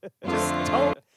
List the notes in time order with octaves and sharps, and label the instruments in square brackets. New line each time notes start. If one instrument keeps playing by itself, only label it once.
[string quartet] F2 D3 A3 F4